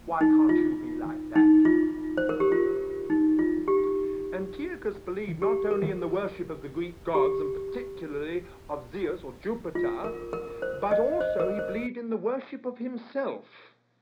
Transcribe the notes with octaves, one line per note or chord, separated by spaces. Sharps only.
D#4
F4
D#4
F4
C5
A#4
G4
F4
D#4
F4
G4
G4
A#4
G4
F4
A#4
A#4
C5
D#5
C5
A#4
C5